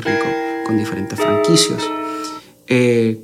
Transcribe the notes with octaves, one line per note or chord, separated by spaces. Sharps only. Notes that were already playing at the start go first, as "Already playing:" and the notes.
E4 A#4 G5 G#6 A#6 C7
D#4 G#4 E5
D#4 A4